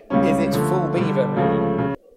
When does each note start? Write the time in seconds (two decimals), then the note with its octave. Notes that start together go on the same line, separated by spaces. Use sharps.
0.10 C#2 C#3 G3 C#4
0.53 D3 F3 A3
0.94 D3 G3 D4
1.36 C#2 C#3 F3 A3
1.78 C#3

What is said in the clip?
Is it full beaver moon?